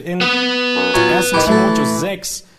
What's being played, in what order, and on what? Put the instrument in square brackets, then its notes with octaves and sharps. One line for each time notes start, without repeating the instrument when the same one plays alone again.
[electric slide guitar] B4 F#5
[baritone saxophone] F#2
[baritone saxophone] F#3 [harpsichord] C#4 F4
[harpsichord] D#3 G4 [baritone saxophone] E3
[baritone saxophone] E3 [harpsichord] A3 A4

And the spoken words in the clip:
in 1 Timotheus 6,